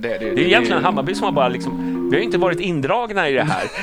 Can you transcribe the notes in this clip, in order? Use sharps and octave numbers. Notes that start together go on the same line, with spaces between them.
C#5
F4
F4
C4
G4
G#3
C#4
C#4
F3
A#4
C4
C4
F4
E3
F4
G#4